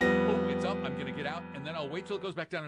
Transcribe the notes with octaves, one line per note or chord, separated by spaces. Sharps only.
F2 G3 B3 A#6